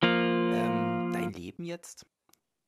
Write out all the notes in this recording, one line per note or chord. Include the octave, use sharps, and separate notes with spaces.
F3 A#3 F4